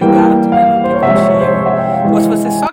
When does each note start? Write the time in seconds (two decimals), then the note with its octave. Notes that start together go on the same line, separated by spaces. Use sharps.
0.01 E3 G3 A#3 G5
0.52 F5
0.84 C5
0.94 C#5
1.02 C3 F3 G#3 E5
1.15 C#5
1.28 C#5
1.41 C5
1.54 C#5
1.66 E5
1.79 G5
1.92 F5
2.04 E3 G#3
2.46 G#5